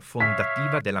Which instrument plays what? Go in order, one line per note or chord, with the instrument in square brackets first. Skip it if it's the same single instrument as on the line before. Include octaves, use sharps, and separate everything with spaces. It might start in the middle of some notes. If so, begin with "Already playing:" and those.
[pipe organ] C#5 E5 F5 [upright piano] B6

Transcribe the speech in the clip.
fondativa della